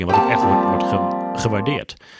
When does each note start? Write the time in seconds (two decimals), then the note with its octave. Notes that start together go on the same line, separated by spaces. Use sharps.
0.09 A#3 C4 G4 A5
0.41 F3 G3 C4